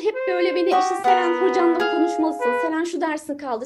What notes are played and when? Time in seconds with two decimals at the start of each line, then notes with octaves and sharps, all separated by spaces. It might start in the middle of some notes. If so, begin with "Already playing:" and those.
0.15 C5
0.72 F#4 G4 C#6 D#6
1.04 B3 A#4 F#5
1.80 G#4 F5
2.40 B4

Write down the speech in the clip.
Hep böyle beni işte Seren hocanla konuşmalısın. Seren şu dersin kaldı.